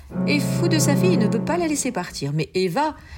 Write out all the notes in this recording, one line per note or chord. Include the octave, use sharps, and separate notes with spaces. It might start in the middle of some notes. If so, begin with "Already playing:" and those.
C3 E3 F#3 G#3 A3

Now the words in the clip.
est fou de sa fille et ne veut pas la laisser partir. Mais Eva